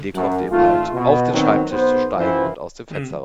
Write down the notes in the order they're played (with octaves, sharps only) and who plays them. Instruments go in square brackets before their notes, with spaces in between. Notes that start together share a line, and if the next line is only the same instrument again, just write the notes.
[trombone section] F#2
G#1 A3 F4
B2
D#3 F#3 B3 C4
B1 B3 C5
F#2 E3 F3 E4 C5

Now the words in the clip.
Idee kommt, eben halt auf den Schreibtisch zu steigen und aus dem Fenster mhm.